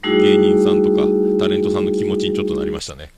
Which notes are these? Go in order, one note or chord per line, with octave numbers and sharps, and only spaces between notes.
G3 A3 D#4 E4 F#4 G#4